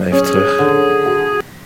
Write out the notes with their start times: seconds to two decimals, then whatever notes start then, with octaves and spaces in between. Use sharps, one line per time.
0.12 C#4 G#4
0.59 D3
1.06 F#4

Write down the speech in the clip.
we even terug.